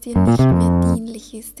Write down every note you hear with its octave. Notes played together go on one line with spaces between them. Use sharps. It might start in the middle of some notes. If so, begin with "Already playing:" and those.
F#2
A#2
C3
F2